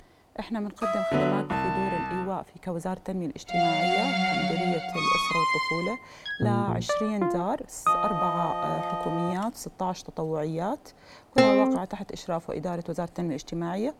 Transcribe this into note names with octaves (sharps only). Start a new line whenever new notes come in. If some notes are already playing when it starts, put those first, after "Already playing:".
E5 D#6
D3 F#3 B3
C2 A5
F#3 F5 F#5
C#6 D#6
C6
G#6
A#2
A#1
D5
F4
F3 D#5 D#6
C4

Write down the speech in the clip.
إحنا بنقدم خدماتنا في دور الإيواء في كوزارة التنمية الاجتماعية كمديرية الأسرة والطفولة ل 20 دار أربعة حكوميات 16 تطوعيات كلها واقعة تحت إشراف وإدارة وزارة التنمية الاجتماعية.